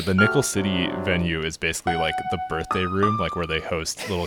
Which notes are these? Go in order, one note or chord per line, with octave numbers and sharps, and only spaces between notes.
A3 F#4 G4 F6
C3 F#3 D4
F#5
D#6
D6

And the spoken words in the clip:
The Nickel City venue is basically like the birthday room, like where they host little